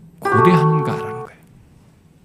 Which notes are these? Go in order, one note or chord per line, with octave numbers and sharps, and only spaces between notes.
G4
F#4
A3